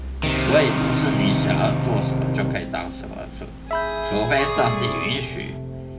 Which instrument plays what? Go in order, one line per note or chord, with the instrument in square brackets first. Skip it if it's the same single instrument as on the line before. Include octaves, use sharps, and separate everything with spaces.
[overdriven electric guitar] C3 D#3
[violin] G#4 [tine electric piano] E5 B5 G6
[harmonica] D5 C#6 D#6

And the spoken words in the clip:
所以不是你想要做什么就可以当什么，除除非上帝允许。